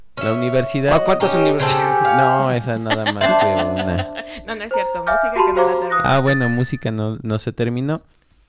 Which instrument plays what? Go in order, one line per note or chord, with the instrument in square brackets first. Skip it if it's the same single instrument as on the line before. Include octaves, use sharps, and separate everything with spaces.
[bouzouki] C#4 E5
[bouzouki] F#4 [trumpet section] C#5 D#5
[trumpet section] C#4 [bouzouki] D#4 G4
[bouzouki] C#3 C4 A4 [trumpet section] G4 G#5
[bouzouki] C#5 F5
[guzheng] D4 C5 [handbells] E5
[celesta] C5 A#5
E5 F5 G#5 D6 F6 G6
F#4 G4 A5 B5 C6
F#4 G4 C5 F5 A#5 D6
D#6 F#6 A#6
A6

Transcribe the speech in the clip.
La universidad... ¿Cu- ¿Cuántas universidades? No, esa nada más fue una. No, no es cierto, música que no la terminé. Ah, bueno, música no, no se terminó.